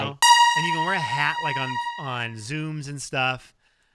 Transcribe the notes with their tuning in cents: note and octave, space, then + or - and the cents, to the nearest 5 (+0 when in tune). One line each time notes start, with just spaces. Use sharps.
A#5 +35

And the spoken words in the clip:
you know? And you can wear a hat like on on Zooms and stuff.